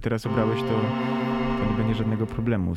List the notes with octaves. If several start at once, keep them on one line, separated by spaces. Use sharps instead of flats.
C3 A#3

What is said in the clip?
teraz obrałeś, to, to nie będzie żadnego problemu